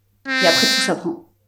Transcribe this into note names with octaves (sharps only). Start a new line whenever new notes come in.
C4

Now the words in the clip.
Et après, tout s'apprend.